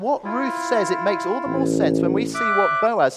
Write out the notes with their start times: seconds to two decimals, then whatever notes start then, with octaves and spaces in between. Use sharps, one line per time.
0.25 E4 F4
1.47 A1
2.34 E5 D6 F#6